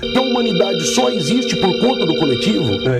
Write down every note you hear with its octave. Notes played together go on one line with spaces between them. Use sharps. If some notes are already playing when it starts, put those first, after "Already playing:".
A#3 G4 A#4 B4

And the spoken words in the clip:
que a humanidade só existe por conta do coletivo? É,